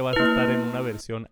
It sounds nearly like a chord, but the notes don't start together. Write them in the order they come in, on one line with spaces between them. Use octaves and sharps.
B4 E4 A#3